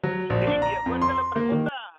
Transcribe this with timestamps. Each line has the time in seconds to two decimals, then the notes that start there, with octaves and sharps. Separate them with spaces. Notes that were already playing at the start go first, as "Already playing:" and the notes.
0.03 F#3
0.30 A#1
0.47 D4
0.62 A#5
0.86 F2
1.02 C6
1.36 A#3
1.52 D#3